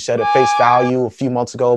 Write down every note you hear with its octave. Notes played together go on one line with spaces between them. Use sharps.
G#5 D6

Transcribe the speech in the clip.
said at face value a few months ago.